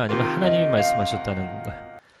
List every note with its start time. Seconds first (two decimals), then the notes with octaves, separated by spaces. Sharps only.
0.09 C3 D#3 A#3 F4
0.43 D#5
0.78 F5
1.12 F#5